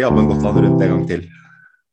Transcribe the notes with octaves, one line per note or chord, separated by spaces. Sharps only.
D2
C3 E3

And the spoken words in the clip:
jammen Gotland rundt en gang til.